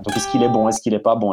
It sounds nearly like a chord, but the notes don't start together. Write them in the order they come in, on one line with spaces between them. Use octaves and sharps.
G#5 G5 G4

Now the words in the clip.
Donc est-ce qu'il est bon est-ce qu'il est pas bon?